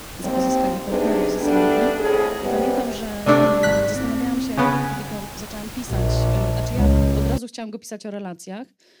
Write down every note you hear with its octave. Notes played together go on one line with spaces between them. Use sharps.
D#2 C4
C3 B3 D4 D#4 G#4
G3 A3 B3 D4
F2 A2 G#4
F#2 C3 G3 B3
C3 A3 D4 D5 A5
G#1 F#6 B6
C4 E4
C#3 B3 G#5
A#1
C#2